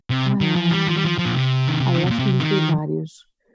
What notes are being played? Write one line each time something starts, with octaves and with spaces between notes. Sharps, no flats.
C3
D#3
F3
G3
F3
G3
F3
F3
A#2
C3
D#3
C3
D#3
C3
A#2
C3
D#3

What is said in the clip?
Ah, eu acho que existem vários,